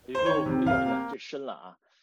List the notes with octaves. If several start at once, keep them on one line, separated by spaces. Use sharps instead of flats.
C5
D#3 C#5
C3
C3 F5
A#3